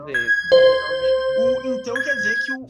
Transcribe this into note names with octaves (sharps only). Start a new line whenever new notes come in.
G#6
C5
G#6